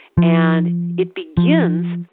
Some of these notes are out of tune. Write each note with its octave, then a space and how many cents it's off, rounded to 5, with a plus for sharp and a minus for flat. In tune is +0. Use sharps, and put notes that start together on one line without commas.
F3 -15
F3 -10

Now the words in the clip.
and it begins